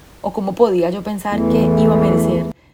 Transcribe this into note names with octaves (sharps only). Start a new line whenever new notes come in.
E2 E3 A3